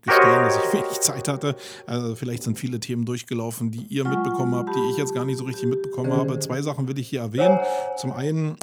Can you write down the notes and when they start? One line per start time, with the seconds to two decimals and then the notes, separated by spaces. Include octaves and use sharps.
0.08 F#4 G4 A#4 C5 C#5 D#5
4.05 F#3 G#3 F4 F#5 C#6 F6
4.67 G4 A5 B5
5.54 G4
6.04 D3 D#3 C#4 G#4 C5
7.38 C5 C#5 F#5 G#5 A#5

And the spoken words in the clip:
gestehen, dass ich wenig Zeit hatte. Also vielleicht sind viele Themen durchgelaufen, die ihr mitbekommen habt, die ich jetzt gar nicht so richtig mitbekommen habe. Zwei Sachen will ich hier erwähnen. Zum einen